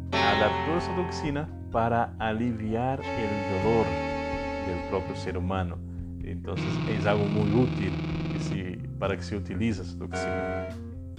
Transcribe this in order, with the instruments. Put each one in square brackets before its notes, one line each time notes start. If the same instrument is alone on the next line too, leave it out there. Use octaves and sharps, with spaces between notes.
[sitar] C3 F#3 A3
[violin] C#4 A4
[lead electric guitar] D#3 F3
[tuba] F#2 [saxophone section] C#3 G#3 A#4 [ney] E5 [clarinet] F#5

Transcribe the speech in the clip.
adaptó esa toxina para aliviar el dolor del propio ser humano. Entonces, es algo muy útil que se, para que se utilice esa toxina.